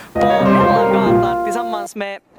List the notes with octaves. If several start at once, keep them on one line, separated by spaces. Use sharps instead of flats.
C#2 D#5
C#5
C3 G3
C5
C#2 C5
A#4
C3 G3
G4
A#1 F4